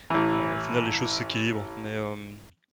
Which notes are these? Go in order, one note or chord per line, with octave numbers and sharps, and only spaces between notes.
A1 E3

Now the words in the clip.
Au final les choses s'équilibrent, mais